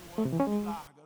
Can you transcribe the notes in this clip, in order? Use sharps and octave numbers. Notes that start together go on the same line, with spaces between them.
A3
C3
E3
C#4
G#3